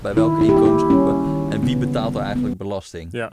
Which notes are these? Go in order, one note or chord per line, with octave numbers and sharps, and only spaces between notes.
D#3 E4
E4
G4
A#3 E4
E4
G3 C#4
D#3
C#3 B3
G3
E3 B3